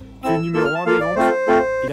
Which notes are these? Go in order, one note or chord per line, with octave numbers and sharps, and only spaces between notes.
C4 E4 A4 E6
A#3 F4 A4 E6
F6
A5
A#3 F4 A4 F5
D5
A3 C4 F4 A4 C5
A3 C4 F4 A4